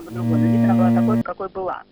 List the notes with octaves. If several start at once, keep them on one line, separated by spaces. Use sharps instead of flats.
A#2